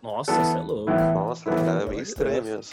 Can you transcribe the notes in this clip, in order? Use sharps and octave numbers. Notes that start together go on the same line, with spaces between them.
E3 B3 A4
A2 E3 B3 E4
E3 B3 E4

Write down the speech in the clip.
Nossa, você é louco. Nossa, era meio de estranho Deus.